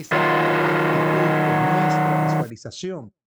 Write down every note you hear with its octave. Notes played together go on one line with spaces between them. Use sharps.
D#3 F#3 F4